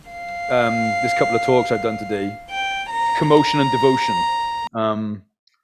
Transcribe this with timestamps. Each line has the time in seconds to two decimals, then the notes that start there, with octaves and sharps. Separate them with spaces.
0.11 F5
2.51 G5
2.90 A#5
3.31 A#5